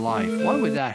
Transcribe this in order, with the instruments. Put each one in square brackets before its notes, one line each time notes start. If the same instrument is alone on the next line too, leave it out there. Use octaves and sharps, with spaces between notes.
[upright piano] A3 [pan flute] A4
[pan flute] A#4
C5
[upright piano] A3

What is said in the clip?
life. Why would that